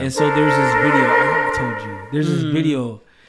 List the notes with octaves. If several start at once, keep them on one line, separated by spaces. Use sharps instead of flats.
D4 A4 A#4 C5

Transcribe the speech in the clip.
And so there's this video. I know I told you. There's this video,